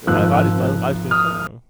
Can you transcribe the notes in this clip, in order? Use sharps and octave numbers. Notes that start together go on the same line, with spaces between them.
G#1 G#2 F3 E6 F#6
D#6 F6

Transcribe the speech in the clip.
Øh, Ja, gratis mad. Gratis bøf, sådan noget.